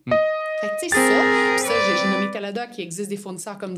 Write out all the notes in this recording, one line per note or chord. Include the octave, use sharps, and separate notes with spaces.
D#5
C4 G#4 A#4 A6
B4 D5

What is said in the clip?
Mm. Fait que, tu sais, ça, puis ça, j'ai nommé Teladoc, il existe des fournisseurs comme